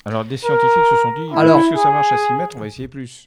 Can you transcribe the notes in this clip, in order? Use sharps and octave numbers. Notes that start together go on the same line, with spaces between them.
A#4
E4
G#4